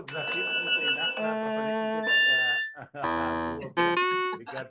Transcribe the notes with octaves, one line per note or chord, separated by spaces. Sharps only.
F#6 E7
A3
A6 F7
E2
F3
F#4